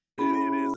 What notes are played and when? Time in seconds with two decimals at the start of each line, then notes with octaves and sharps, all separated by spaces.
0.19 C#4 E4 G#4 B5